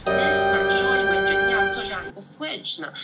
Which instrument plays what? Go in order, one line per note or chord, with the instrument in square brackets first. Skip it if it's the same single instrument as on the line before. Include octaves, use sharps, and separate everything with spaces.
[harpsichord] F#2 D#5 [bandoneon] G3 [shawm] G5